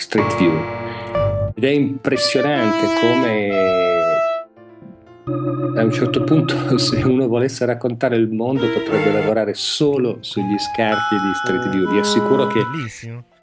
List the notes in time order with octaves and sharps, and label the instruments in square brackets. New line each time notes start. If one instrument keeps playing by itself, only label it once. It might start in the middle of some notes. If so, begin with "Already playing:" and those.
[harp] G1 C#6 E7 [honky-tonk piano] A#2
[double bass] G1 A2 [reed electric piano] D5
[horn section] D5
E4
E5
[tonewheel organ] C3 D4 D#4 F4 C#5 D#6
[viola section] E4 A#4
D#3 A4 F5
[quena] G#5
[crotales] E6 F#6
[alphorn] B2
[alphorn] G#3 [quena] B5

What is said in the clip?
Street View. Ah. Ed è impressionante come a un certo punto se uno volesse raccontare il mondo potrebbe lavorare solo sugli scarti di Street View. Vi assicuro che Bellissimo.